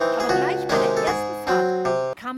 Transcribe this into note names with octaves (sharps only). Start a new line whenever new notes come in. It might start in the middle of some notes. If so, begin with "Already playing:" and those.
Already playing: E3 C4 D#4
G#4
C#2 F#4
C3 D#3 G#3 C#4
A4
G#2 G#4
F#3 C4
C3